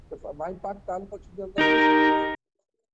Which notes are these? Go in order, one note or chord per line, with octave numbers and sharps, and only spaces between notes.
D#4 G4 A#4